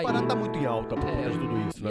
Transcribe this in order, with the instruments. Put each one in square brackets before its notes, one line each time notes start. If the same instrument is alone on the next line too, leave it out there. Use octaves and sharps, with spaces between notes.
[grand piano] B2 A3 E4 [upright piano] G3
[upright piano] D3
E3
E3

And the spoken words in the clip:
O Pará está muito em alta por é, conta de tudo isso, né?